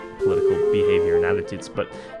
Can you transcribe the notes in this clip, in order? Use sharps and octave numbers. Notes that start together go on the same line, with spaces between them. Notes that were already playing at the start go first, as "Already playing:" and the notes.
G4
G#4
G4
G#4